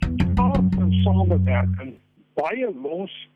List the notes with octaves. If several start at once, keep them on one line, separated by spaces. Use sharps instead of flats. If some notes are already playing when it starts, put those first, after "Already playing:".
E2
F2
F#2
F#2
F#2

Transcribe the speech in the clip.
die aard van samewerking baie los